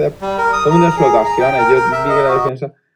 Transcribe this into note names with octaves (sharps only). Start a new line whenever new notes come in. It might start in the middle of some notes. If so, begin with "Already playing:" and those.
G3
A#4
D#6
A#5
G#4
A#5
G5
A#4
A#4
E5
D#5
F#4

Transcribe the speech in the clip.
todo el mundo tiene sus ocasiones. Yo vi que la defensa,